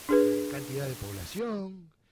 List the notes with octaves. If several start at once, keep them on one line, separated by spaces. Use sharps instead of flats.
D4 G#4 B4